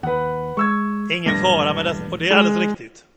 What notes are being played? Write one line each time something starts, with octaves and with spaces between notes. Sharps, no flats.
D#2 B4 F#5
G#3 C#6 E6 G#6
E1 A#1 G2 A3 A#6
G#3